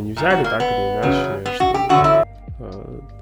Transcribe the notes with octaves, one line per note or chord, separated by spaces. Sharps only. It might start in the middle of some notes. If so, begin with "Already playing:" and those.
A#2 G3
F#4
A#3
B3
E2 C#3 F#3
B3
F#4
G4
E2 D3 F#3 F#4
E4